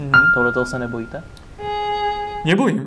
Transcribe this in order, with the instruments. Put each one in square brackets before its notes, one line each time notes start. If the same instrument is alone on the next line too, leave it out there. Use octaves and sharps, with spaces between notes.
[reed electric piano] F6
[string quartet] G#4